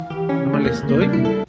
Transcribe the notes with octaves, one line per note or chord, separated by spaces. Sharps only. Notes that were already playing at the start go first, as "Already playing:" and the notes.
Already playing: E3 F5
E3 G4
E3 C#4
C#3
A3
E2 A#3
C#3
A#3
G3 D4
E4
A4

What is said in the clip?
No mal estoy.